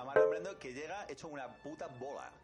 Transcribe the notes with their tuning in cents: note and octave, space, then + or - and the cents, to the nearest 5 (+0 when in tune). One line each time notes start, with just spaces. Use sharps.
A4 -5 C5 +0 D#5 -20